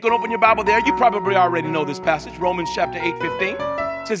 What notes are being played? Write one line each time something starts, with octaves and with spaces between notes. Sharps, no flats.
F#3 A#5
A#5
B1
A#5
F#3 A#5
B2
F#3
B1
B1 A#5
A#5
B2 G5
A#4
F#1 B4
C#5
C#3 D5
E5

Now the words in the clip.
can open your Bible there. You probably already know this passage. Romans chapter 8, 15 says